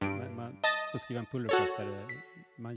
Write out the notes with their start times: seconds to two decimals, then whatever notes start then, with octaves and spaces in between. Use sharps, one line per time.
0.01 G2 D7
0.64 D#5 A5 D#6 A6 A#6
1.49 F#4 A4 C#5
2.09 B6